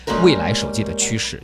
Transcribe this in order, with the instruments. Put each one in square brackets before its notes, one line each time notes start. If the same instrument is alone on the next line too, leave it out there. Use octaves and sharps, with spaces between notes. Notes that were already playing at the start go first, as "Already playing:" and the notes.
[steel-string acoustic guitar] G3 G#3 A#3 C#4 F#4 A#4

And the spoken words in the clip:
未来手机的趋势。